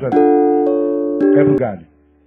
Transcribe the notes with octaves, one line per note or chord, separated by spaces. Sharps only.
D4 F4 A4 F#5
C#5
D4 G4